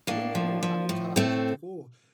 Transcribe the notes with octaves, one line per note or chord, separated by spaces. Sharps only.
A2 A#3 D4
F3
F3
A2
A2 A3 C4